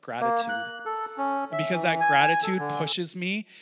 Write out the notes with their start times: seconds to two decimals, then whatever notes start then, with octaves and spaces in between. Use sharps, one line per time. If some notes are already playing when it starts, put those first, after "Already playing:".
0.21 A#3
0.49 F#6
0.86 A4
1.18 C#4
1.52 E5
1.72 E3
2.01 G#5
2.43 A4
2.58 D3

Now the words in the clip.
gratitude. And because that gratitude pushes me